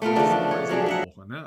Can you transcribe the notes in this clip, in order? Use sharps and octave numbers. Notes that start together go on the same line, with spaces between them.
A3 B3 F4 A#4
C#3 F3 D4 A4
D4
C#5
F3 F#3 D4 G#4
F#3 E5 F#5